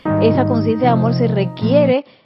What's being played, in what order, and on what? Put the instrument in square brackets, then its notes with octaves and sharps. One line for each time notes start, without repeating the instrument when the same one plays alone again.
[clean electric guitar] G#2 D#3 G3 [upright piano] D#4
[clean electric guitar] C3 F3 C4 F4
A#2 F3 A#3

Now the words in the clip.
esa conciencia de amor se requiere